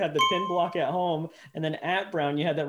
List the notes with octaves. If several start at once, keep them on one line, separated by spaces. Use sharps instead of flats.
C6 C#7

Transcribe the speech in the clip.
had the pin block at home, and then at Brown you had that